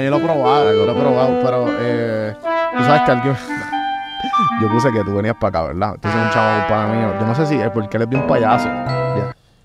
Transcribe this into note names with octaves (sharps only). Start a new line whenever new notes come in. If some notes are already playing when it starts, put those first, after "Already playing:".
E4
A4
B3
D4
E4
B3
D4
G5
D6
A#3
D#4
E3
G3
A1 E2 G#3 B3
C2 C4 D#4 F5
C3 B4 E5 B5